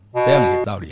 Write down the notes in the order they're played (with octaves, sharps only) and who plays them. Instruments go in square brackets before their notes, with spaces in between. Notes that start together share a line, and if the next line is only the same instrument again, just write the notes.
[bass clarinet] B2